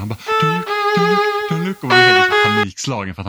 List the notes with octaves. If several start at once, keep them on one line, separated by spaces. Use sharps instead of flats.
A4
G#4
F#4
G#4